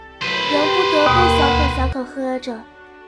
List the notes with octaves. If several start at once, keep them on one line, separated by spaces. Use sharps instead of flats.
A2 F#3 B4 C5
G4
D#2 B2 A#3
D2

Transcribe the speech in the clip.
仍不得不小口小口喝着，